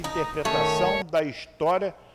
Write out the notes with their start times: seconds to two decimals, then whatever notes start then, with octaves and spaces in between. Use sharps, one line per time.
0.04 D#4
0.45 D#3 A3 C#4 C#5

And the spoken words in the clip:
e interpretação da história